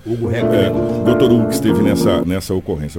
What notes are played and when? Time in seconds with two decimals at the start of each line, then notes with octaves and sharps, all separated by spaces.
0.24 A#2
0.40 A3 D4 F4
0.56 A#2
0.72 A3 D4 F4
0.89 A#2
1.05 A3 D4 F4
1.20 A#2
1.36 A3 D4 F4
1.52 C#3
1.68 F3 A#3
1.83 C#3
1.99 F3 A#3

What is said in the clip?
Hugo Reco, é, doutor Hugo, que esteve nessa, nessa ocorrência.